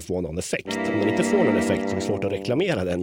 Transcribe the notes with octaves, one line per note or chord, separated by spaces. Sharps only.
G2 A#3 E4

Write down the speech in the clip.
får någon effekt. Om den inte får någon effekt så är det svårt att reklamera den